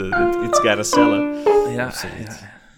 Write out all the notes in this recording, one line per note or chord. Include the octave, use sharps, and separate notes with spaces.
F4 F5 F6
D5 D6
D4 B4 B5
G#4 G#5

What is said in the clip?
It- It's gotta sell, hè. Ja, ja.